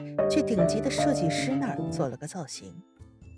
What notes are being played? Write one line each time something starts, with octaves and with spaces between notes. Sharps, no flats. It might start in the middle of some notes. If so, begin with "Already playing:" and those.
Already playing: D3
G3 C#5 D#5
D3 D5 E5
D3 D#5 F5
C#3
E3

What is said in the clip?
去顶级的设计师那儿做了个造型。